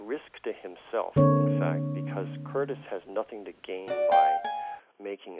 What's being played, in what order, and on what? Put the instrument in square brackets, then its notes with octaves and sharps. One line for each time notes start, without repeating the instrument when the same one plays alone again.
[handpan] D3 A#3 C4 D4 C#5
[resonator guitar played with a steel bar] F#4 D5
[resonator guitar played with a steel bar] F5 [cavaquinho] G5
[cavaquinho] G#5